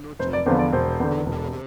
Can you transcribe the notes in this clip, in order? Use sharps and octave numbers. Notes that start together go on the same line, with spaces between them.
F1 C5
D5
E2 D3 F3 B3 C5
D5
E1 C5
E2 D3
E1